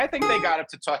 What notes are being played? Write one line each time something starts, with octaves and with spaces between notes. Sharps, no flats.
G#4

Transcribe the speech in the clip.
I think they got up to talk.